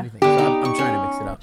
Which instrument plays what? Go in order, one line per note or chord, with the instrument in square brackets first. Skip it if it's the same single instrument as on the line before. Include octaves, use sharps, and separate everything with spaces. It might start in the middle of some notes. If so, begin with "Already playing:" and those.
[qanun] D3 B3 [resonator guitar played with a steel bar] G4
[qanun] D#4 D6
C#6
C#4